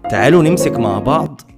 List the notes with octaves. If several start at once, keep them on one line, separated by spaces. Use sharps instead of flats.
F5
F2 D#5
D#5
D#3 G#3 C4 C5
C#5
F2 F5
D#5
D#3 G#3 C4 D#5